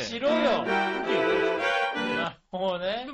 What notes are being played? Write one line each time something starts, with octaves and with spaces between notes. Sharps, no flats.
F3 A#3 E4
G3 E4 F#4 A#4 G5
F3 E4 G4 A4 B4
A#4 B4 C#5 F5 G5
G3 A#3 D4 B4